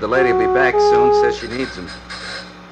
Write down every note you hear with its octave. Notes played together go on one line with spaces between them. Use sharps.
F#4
G#4